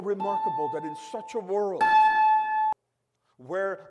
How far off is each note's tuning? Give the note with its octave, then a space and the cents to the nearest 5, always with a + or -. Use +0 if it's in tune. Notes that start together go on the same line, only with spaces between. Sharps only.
A5 +0
A5 -30